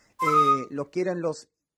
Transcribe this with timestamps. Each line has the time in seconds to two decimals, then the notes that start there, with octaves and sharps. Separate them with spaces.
0.20 C6
0.26 E6
0.33 D#6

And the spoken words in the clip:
eh, los que eran los